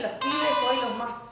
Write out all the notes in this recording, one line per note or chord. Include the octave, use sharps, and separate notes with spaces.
C5
D4
B4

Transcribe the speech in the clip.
los pibes, hoy los más